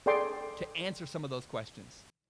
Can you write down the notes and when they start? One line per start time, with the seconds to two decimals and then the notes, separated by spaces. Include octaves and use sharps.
0.06 G#4 A4 D5 G5 C6 D6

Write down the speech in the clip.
to answer some of those questions.